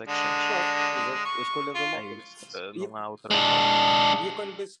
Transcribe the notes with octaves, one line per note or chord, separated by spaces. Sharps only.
D3 G#3
C#6
F4
G#3 D4